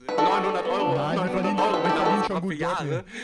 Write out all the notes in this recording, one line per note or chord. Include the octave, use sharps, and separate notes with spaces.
B4
D4 F#4 A4
G3
G3
B3
D4
G3
G3
B3
D4
G3 A4 C5
G3 G4 B4
A4
B3 E4 G4
D4 F#4 A4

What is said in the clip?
900 Euro, Nein, die 900 verdient- Euro mit nach Hause gebracht für Jahre.